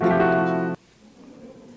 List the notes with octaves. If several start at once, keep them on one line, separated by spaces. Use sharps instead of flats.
C3 F3 A3 F#4
G4
E4 F#4